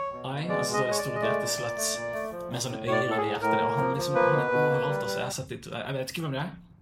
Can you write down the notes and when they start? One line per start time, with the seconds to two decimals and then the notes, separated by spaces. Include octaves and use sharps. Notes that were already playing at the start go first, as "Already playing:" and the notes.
Already playing: C#5
0.12 B2
0.31 B2
0.48 G#3 D5
0.67 G#3
0.73 D#5
0.86 G#3 C#5
0.98 D5
1.03 G#3
1.15 D#5
1.22 A3 D5
1.40 A#2
1.58 A#2
1.76 A3
1.95 A#2
2.13 A3
2.32 F3
2.50 A#2
2.68 A2
2.87 A2 C#5
2.92 D5
3.05 A2
3.11 A4
3.17 G#4
3.23 A2
3.41 A2 A#4
3.60 A#3
3.78 F3
3.97 F3
4.15 A#3 B4
4.33 B2
4.51 B2
4.70 A#3
4.88 G3
5.06 G3